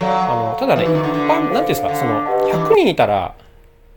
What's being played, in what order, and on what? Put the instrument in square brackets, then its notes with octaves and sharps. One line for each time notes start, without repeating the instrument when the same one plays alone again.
[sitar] F#3 [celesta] A4 D5 F5
[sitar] F3 [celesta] D#4 F#4 B4 E5
[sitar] E3
D#3
D3
D3
[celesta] A4 C5 F5
[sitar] D3
[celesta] G4 B4 D#5 F#5 A5
[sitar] E3